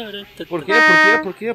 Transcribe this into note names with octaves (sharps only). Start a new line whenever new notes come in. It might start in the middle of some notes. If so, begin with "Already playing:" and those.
D#4